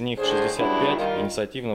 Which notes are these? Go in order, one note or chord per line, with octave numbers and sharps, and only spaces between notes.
A2 D3 D4 G#4 C5
C#3 F#3 G3 B3 D4 E4
D#3 G3 F4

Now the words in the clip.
них 65 инициативно